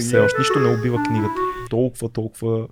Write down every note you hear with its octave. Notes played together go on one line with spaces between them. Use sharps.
B4
A4
F#4
G#4
D4
E4
F#4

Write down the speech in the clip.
все още. Нищо не убива книгата. Толкова, толкова.